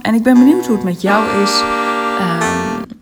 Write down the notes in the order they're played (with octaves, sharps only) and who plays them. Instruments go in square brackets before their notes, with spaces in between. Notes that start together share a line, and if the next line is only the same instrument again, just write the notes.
[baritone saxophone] B2
[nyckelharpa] A#3 G4 [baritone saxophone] D4
[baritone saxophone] A3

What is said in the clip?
En ik ben benieuwd hoe het met jou is. Um,